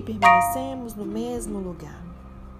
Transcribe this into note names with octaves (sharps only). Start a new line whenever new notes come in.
F5 A#5 C#6 D#6 A#6 D7